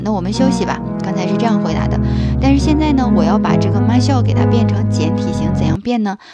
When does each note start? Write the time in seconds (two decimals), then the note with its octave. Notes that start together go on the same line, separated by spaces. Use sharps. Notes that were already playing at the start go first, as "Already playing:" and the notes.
Already playing: B1 B2
0.33 F#3 A#3
0.77 E3 G#3
1.67 C#2 B2
2.55 F#3 A#3
3.01 G#3 B3
3.45 G#1 G#2 E3 G#3
3.75 G#3 B3
4.34 G#3 B3
4.79 G#3 B3
5.23 F#1 F#2 C#3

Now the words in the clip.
那我们休息吧。刚才是这样回答的，但是现在呢，我要把这个ましょう给它变成简体型，怎样变呢？